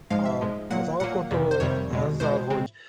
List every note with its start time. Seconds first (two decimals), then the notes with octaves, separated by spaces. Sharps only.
0.10 G#2 F3 G#3 F5
0.25 E5
0.41 G#2 F3 G#3
0.70 A#2 F#3 A#3 F#5
1.00 A#2 F#3 A#3 F#5
1.31 F2 C3 D#3 G3
1.51 C5
1.60 F2 C3 D#3 G3 C#5
1.90 E2 B2 G#3
2.20 E2 B2 G#3 C5
2.50 C#3 G#3 C4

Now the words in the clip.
a, az alkotó azzal, hogy